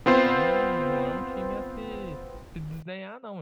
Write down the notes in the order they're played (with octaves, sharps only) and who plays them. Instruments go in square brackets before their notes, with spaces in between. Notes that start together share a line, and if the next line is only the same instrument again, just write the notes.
[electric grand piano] B3 C4 F4 C5